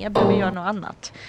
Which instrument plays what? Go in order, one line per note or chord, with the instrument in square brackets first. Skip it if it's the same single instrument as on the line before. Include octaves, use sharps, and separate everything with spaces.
[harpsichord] D#2 D#3 G3 C5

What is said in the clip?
Jag behöver göra något annat.